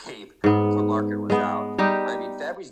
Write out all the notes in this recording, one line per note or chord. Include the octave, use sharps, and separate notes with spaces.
G#2 B3
G#3 B3
G3 D#4 G4